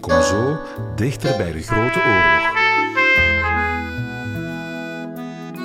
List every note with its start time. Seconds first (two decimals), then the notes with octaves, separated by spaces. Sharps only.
0.09 B3 C#4 D4 C#5
1.24 F4 C5 G5
1.71 E4
2.56 A4
2.97 C5
3.44 G#4